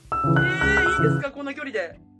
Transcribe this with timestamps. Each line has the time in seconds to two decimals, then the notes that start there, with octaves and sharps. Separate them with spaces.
0.12 E6
0.24 C#3 E3
0.36 F#6
0.61 C#2 F#6
0.77 F#6
0.86 E6
0.98 C#3 E3